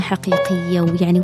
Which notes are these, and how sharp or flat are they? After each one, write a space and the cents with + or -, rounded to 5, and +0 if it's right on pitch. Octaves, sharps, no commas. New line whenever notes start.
C#5 +10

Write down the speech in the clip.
حقيقية ويعني